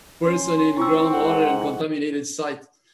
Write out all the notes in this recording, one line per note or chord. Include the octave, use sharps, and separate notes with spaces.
C#4 C6
C4 E4 F4 C#6 E6
G#2 F#5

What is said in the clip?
person in groundwater and contaminated sites.